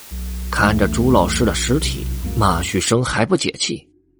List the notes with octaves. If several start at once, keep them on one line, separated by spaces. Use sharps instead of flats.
B1
E2 A3
C2
F2 G#2 A#3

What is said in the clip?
看着朱老师的尸体，马旭生还不解气，